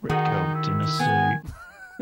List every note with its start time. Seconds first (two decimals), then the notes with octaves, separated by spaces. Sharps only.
0.10 D#3 D#4 F#4 G#4
0.55 E4
0.99 B3 G#5